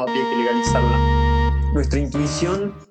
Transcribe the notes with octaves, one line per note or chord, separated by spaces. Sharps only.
A#3 A#4
C#2
D#2 D3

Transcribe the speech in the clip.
habría que legalizarla nuestra intuición